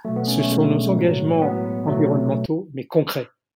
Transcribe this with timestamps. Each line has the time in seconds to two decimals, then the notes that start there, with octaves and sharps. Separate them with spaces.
0.05 B2 F#3 A3
0.16 B3
0.28 C#4
0.39 A3
0.50 B2 F#3 G#3
0.96 A2 F#3
1.42 A2 F#3 B3
1.88 B2 F#3 A3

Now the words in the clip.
ce sont nos engagements environnementaux, mais concrets.